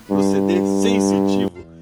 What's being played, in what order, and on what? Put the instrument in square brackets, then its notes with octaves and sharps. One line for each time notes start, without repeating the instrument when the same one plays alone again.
[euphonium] G2